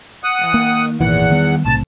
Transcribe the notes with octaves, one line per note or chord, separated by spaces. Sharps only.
F#5 D#6
A#3
G#1 E2 A#2 E3 F#5
D#3 G3 B3
B1 A2 C3 A5